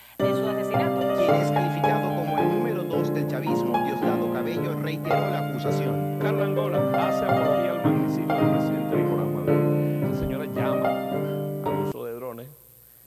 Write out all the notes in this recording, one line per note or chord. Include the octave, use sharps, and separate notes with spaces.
C3 G3 D5
D#5
C3 G3 F5
D5
D#5
D5
D3 G#3 F5
G#5
D3 G#3 G#5
G5
G5
D3 F3 G#3 G#5
D3 F3 G#3
A#2 F3 G#3 A#5
G#5
A#2 F3 G#3 G5
D3 G#3
D#5
D3 G#3 F5
D3 G3
D3 G3
D5
C5
C3 G3 D5
F5
D#5
C3 G3 F5
D#5
D5
D#5
C3 D#3 G#3
F5
C3 D#3 G#3 D#5
D3 F3 G#3
D3 F3 G#3
C3 G3
C3 G3 D#5
D5
D#5
F5
D3 G3
D3 G3 A#5